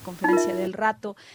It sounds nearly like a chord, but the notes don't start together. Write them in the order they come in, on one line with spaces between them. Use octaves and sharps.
D#4 F4 A#4 E5